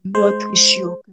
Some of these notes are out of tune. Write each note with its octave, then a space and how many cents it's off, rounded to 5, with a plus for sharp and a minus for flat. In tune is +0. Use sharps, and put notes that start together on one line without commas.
G#3 +20 C5 +0